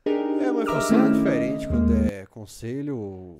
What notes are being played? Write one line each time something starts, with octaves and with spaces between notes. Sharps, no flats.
D4 D#4 G4 G#4 A#4
D#5 E5 A#5 D6 E6 F6
D#3 A3 C4 C#4 E4
D#5
D#2 G#3 A#3